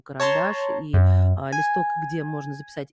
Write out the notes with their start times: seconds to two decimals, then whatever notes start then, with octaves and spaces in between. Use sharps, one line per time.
0.20 C#5 A5 A#5 C6
0.93 F#2
1.52 G#5